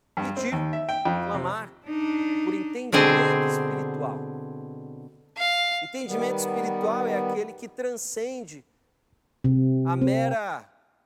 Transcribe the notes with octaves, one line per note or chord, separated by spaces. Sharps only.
G2
C4
D#2
E5
G5
F2
C3
D4 D#4
B2 D3 C4 G#4 C5
F5
D#3 G3 B3
C3
C4